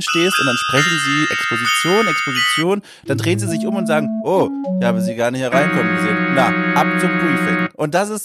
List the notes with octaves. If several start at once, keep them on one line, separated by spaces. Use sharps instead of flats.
D#6 E6 F#6 D#7 E7 F#7
D#6 F6 G6 G#6 D#7 E7
F6 F#6 A6 A#6 C7 F7
C#7
D#6 F#6 C#7 G7
B6 D#7 F#7
A2
A3
C#4
F#3
F3 F#3 D#4 C#5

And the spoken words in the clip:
stehst und dann sprechen sie Exposition, Exposition, dann drehen sie sich um und sagen, oh, ich habe sie gar nicht hereinkommen gesehen. Na, ab zum Briefing. Und das ist